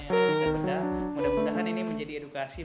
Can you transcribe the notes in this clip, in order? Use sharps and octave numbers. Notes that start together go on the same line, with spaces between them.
F#3 A#4
D#3
D#3
F#3
D4
D4
D4 B4
A3
A3